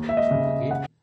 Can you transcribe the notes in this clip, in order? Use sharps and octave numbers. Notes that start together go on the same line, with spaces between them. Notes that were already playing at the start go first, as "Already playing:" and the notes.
Already playing: D#2
E5
D#5
C#3
E5
F#5